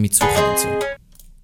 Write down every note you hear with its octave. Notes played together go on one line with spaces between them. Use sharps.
D3 G#4 B4
C4 D#4 G#4 D#5
C#4